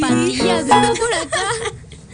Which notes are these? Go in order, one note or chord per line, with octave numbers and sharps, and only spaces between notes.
B2
F#3 A#3
B2 G#5 B5